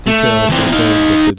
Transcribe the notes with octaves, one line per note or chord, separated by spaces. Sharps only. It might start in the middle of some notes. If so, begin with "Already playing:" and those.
A3
E3 C4
D#4 F5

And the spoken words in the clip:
týče elektrokol, 10